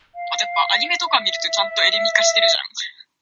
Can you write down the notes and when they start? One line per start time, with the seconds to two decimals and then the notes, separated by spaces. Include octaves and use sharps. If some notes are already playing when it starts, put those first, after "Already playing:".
0.15 F5
1.05 E5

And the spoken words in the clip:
あとやっぱアニメとか見るとちゃんとエレミカしてるじゃん。